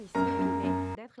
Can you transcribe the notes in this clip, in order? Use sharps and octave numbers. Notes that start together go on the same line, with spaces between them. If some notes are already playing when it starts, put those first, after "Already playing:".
F#2 A#4 A#5
F#2
F#2